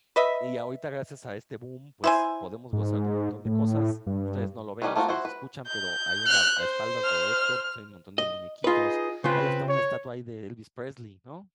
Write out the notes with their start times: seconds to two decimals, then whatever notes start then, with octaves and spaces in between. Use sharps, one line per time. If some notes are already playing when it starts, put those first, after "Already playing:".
0.16 B4 D#5 E5
2.04 E4 C5 G#5
2.73 G#2
3.45 A2
4.07 G2
4.82 D#3 G3 A3 C#4 B4
4.96 A3 A#3 C4 F4 F#4
5.08 E4 F#4 C5
5.25 B4
5.68 G6
6.27 F6 F#6
6.59 C5
7.05 F6
8.18 D#5
8.64 D#4 F4 G#4 B4 D#5
9.24 C#3 C4 F4 B4
9.68 C#5